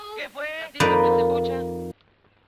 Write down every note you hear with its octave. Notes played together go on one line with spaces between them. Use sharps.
F2 A#3 D#4 B4 D5 A#5